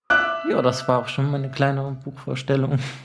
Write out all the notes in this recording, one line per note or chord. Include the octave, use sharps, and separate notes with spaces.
E5 D6 F#6